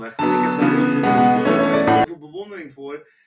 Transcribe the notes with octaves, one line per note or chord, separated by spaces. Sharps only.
D3 F#3 B3 A5
C#3 E3 B3
B2 G#3 B3 F#5
F#5
E3 A3 C#4 C#5
C#5
D5
A2 F#5